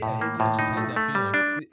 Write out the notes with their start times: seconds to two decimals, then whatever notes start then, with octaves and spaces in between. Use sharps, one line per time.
0.02 A2
0.21 A#3
0.40 A2
0.59 D#4
0.77 A3
0.96 A3
1.15 G3
1.34 D4